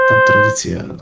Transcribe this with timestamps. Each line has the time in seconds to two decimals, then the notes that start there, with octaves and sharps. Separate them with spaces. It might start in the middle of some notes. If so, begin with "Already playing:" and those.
Already playing: C5